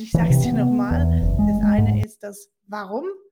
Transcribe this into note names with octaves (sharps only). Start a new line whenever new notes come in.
E3
C3
B3
E2
F#1
G#3
G#3
G#2